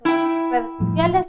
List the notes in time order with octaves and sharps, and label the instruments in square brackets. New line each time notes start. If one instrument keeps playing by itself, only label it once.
[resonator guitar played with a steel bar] E4 G5
[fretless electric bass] A2 F3 G3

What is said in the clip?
en redes sociales